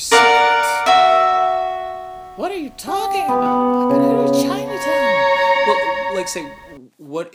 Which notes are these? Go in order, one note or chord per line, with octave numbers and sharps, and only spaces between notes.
A#4 D5 F5 F#5
F#4 E5
G4
B3
F#5
C#3
C#5 A#5